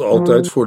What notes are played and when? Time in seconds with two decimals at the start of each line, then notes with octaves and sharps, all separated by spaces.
0.13 F3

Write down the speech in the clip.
altijd voor